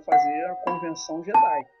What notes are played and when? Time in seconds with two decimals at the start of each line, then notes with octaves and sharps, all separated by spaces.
0.12 F#5
0.67 B5
1.34 A5